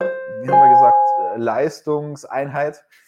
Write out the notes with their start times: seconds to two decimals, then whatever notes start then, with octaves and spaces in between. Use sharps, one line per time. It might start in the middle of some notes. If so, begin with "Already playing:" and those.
0.01 C5
0.48 C5 G#5